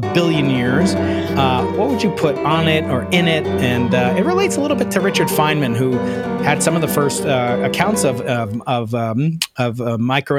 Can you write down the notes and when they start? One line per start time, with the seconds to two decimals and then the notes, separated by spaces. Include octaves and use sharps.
0.03 E2 D3 G3 F#4
0.33 E2 D3 G3 E4
0.45 D4
0.55 F#4
0.65 F#2 C#3 E3 G3
0.81 E4
0.89 D4
0.96 F#2 C#3 E3 G3 E4
1.27 F#2 E3 G3 E4
1.42 G4
1.57 F#2 E3 G3 A#4
1.74 G4
1.89 D2 C#3 G3 A#4
2.20 D2 C#3 G3 G4
2.36 E4
2.51 F#2 D3 G3 E4
2.82 F#2 D3 G3
3.13 F#2 C#3 E3 G3 F#4
3.44 F#2 C#3 E3 G3 G4
3.75 G2 F#3 A#4
3.91 B4
4.06 G2 F#3 A#4
4.37 A#2 G3
4.68 A#2 G3
4.99 D2 D3 F#3 B4
5.15 A#4
5.30 D2 D3 F#3 G4
5.61 A#2 G3
5.92 A#2 G3 B3
6.14 B3
6.23 D2 D3 F#3 A#3
6.38 B3
6.55 D2 D3 F#3 C#4
6.70 E4
6.86 A#2 G3 B3
7.01 A#4
7.17 A#2 G3 G4
7.47 D2 C#3 E3 G3 B4
7.79 D2 C#3 E3 G3 C#5
7.94 B4